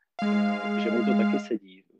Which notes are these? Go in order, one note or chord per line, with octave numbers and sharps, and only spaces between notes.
G#3 F5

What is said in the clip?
Eh, že mu to taky sedí.